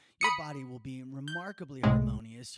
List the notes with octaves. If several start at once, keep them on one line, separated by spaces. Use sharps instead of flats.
B5 D#6 C#7
G6
C2 A2 G#3